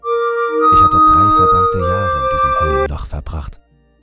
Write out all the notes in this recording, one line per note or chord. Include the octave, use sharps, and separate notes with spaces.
A#4 D6
D6
D#4
D#6
D#4 D#6
A#4
C5 D6
C5
G4